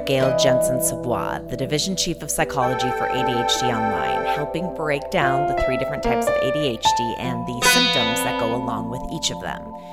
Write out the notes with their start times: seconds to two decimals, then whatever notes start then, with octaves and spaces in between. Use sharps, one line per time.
0.20 E3 D#5
2.61 A4 G5
5.21 F4
5.57 E5
6.04 A#3
6.27 D5
6.85 A5
7.62 B3 B4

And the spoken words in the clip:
Gayle Jensen Savoie, the Division Chief of Psychology for ADHD Online, helping break down the three different types of ADHD and the symptoms that go along with each of them.